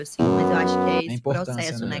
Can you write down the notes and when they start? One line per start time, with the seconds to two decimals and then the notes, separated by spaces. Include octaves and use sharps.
0.19 E2
0.27 F#2 B3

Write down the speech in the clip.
assim. Hum. Mas eu acho que é esse importância, processo, né, né?